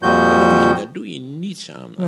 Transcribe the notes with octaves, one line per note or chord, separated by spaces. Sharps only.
F2 A#2 F3 G3 F#4 G6